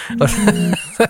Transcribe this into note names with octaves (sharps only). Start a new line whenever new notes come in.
A#3
G#3
F3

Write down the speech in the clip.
och,